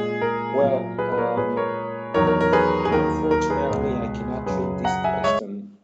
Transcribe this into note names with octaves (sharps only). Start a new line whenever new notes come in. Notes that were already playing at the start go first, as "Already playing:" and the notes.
Already playing: A#2 G#3 G#4
A#4
A#2 F#3
G#4 B4
B4
A#4 C#5
A#2 G#3 G#4 B4
A#4 C#5
E2 D#3 F#3 A#4 C#5
A#4
A#4
G#4 B4
G#4
D#2 D#3 F#3 A#4
A#4
G#4 B4
C#2 B2 G#3
F#2 C#3 F#3 G#4 B4
F#5 A#5
E5 G#5
G#3 C#5 E5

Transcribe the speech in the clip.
Well um, unfortunately i cannot treat this question